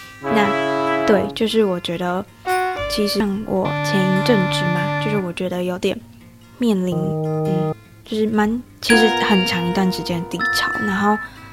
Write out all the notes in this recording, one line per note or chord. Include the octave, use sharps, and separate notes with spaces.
C#3 E4
F#4
D5
D3 D4
D#3
B3 F4 A#4 G#6
E6 A6